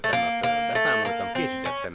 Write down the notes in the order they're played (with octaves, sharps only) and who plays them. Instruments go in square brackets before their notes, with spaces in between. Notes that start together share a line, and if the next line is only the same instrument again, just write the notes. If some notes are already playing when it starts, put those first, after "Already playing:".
[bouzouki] A3
A#3
A#3
A3
A#3
C4
C#4